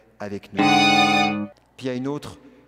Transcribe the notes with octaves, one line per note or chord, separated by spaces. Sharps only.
G#2 D3 D5 F#5 G5 D#6